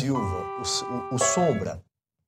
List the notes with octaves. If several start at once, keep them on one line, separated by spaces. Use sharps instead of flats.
G4 B5
C#5 E5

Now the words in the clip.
Silva, o, o, o, Sombra,